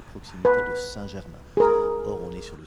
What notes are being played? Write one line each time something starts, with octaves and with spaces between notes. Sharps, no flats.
B4
G#4 A#4